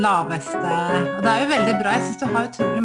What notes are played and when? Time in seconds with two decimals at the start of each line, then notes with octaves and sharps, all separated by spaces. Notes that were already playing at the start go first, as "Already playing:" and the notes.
Already playing: B4
0.21 C#3 G#3
0.46 E4
0.54 C#3 G#3 F#4
0.71 B4
0.88 C#3 G#3 C#5
1.05 C#5
1.22 C#3 G#3 C#5
1.56 C#3 F#3 E5
1.73 F#5
1.90 C#3 F#3
2.25 B2 G#3
2.59 B2 G#3 C#5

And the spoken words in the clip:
laveste Og det er jo veldig bra. Jeg syns du har utrolig